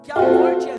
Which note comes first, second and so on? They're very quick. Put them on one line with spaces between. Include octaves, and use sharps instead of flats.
F4 F#4 C4 A4